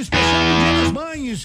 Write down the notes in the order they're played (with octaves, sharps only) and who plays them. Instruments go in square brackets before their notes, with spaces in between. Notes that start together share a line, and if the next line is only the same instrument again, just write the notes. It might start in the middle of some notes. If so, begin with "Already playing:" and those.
[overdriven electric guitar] E2 E3